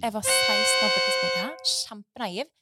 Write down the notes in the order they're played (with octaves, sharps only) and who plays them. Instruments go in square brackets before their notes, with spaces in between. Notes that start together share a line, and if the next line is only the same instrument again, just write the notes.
[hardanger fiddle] C5 F#5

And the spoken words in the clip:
Jeg var 16 år på det tidspunktet her. Kjempenaiv.